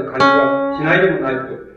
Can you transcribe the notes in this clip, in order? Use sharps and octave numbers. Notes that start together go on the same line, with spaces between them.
C#4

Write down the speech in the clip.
うな感じがしないでもないと。